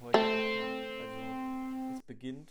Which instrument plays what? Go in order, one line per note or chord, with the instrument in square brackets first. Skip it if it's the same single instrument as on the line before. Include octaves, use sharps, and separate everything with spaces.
[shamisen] A3 [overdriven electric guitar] C4